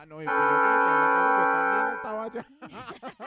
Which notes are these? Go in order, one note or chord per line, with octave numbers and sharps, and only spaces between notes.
C#4 A4 B4 G5